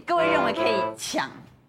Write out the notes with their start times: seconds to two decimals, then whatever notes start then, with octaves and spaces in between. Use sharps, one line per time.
0.17 G2 E3 F4
0.57 A2 F3 E4